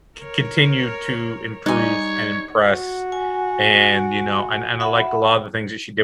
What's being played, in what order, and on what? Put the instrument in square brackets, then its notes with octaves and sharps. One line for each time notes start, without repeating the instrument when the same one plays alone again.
[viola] A#4 C#5
[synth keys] G3 D5 [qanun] D#4 G#5 [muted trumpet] C#5
[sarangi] F#4
[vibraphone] G#5
E5 F#5 B5